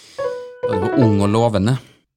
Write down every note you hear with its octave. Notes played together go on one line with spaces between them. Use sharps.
C#5
B4
B4
A4
F#4
E4
A4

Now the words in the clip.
da du var ung og lovende.